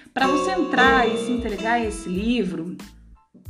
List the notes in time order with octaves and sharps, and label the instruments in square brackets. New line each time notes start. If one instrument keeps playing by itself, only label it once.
[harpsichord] F#3 C5 C#5
C2 A3 A#3 D4 D6
E4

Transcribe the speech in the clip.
Para você entrar e se entregar a esse livro,